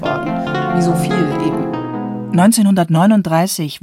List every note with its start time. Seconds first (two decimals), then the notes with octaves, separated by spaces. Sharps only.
0.05 D3 F4
0.26 F3 A3 C4
0.47 D3 F4
0.54 F#4
0.62 F4
0.68 F3 A3 C4
0.89 D3
1.10 F3 A3 C4 G#4
1.31 D3 E4
1.51 F3 A3 C4
1.73 B2 D#4
1.93 G#3 B3
2.15 B2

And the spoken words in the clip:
worden, wie so viel eben. 1939